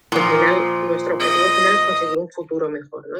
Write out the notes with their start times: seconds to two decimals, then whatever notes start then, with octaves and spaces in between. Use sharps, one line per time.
0.12 A#2 F3
1.20 D#5